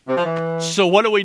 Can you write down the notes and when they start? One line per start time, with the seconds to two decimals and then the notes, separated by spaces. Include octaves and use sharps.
0.08 C3
0.16 F3
0.25 E3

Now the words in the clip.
So what do we